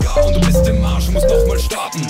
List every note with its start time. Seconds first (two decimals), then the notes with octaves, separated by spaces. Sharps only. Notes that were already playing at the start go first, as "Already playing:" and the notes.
0.16 E2 D5
0.36 D3 F3
0.54 A2 C5
0.74 F3
0.93 E2
1.12 E3 D5
1.23 C5
1.31 F2 A#4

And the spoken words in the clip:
Und du bist im Arsch, musst noch mal starten.